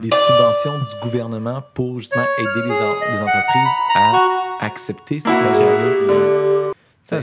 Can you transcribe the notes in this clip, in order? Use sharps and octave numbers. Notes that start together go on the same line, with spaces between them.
D5
C#5
F6
G#4
D#5
F#5
A#5
B5
A#5
F#4
A#3 E4 F#4
G#4
G4
D3